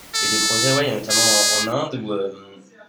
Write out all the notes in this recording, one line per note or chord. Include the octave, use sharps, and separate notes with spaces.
A4
G#4